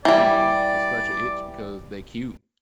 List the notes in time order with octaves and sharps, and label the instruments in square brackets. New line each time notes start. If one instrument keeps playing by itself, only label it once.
[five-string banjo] E3 G3 [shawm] D5